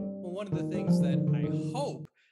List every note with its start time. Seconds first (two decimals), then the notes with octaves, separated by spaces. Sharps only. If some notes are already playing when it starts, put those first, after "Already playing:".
Already playing: G3
0.52 D#3
0.74 G3
0.87 F3
1.00 D#3
1.13 D3
1.27 D3
1.43 D#3